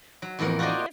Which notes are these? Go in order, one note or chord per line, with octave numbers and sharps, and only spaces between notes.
F#3
F2 A2 E3 A#3 A#4
F4 F#4 A#4 C5 D5 D#5